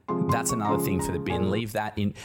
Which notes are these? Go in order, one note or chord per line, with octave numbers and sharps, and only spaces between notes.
C3 F3 G#3 C6
C6
C#6
A#5
C#3 F3 G#3 C6
A#5
A#2 F3 G#3 G#5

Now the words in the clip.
That's another thing for the bin. Leave that in.